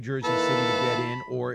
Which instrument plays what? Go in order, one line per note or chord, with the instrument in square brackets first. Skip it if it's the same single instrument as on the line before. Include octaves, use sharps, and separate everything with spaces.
[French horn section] D#3 A#3 E4 [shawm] A4 [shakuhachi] B4 [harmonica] A5 B5